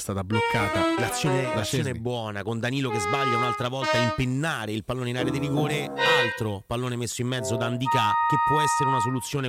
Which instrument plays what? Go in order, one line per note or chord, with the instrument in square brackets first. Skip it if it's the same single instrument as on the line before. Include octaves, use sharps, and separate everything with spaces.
[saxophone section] A#4
D#4
E4
G3
B3
F#3
D#4
[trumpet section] G#4
D#4
[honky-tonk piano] E2 D3
C#2 D#3
[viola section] B4 C5 A#5
[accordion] C3
A#5 D#6